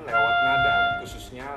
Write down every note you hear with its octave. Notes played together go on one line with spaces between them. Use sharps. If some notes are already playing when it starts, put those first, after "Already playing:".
F5